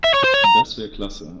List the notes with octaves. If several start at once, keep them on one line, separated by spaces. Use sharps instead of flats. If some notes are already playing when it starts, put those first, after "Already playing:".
E5
C#5
C5
C#5
A#5